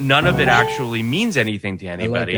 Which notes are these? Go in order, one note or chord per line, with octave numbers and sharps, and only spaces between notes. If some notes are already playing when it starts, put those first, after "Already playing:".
C#2 B2 F#3 E4
F#4
G4
A4